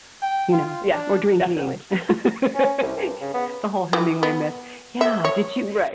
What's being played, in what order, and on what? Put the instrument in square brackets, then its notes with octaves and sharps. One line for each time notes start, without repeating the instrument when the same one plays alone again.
[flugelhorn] G5
F4
D4
[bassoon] C#4
C2
G2
C#3
B3
[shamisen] E3
B3
E5
C#5